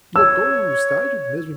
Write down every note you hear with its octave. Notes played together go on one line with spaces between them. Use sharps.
C#5 E6